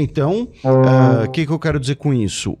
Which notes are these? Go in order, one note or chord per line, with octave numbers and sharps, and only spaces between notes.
C3